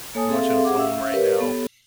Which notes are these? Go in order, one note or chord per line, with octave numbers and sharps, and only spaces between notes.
A#3 A4 C#5 G#5 A5 D#6
C4 G#4 A4 E5 F5 C6
G4 G#4 F#5 D6
C#4 E5 F5 E6
G4 A#4 B4 C#5
B3 G4 A4 C#5